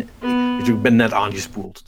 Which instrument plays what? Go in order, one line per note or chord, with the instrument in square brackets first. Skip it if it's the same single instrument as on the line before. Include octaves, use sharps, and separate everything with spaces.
[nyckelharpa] B3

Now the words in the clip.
Ik, weet je, ik ben net aangespoeld.